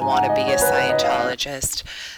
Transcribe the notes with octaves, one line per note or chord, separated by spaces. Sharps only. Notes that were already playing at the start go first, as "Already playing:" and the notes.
Already playing: G#2 F3 G#3 G#5 A#5
F#5
D#5
C#5
B4
B4
D#5
F5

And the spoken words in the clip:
want to be a Scientologist.